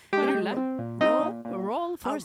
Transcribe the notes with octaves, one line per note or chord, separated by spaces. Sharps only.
G#3 G4 G5
G#3
C4
A#2
C4 D#4 D#5
A#2
A#2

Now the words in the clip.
rulle. Roll. Roll for Au.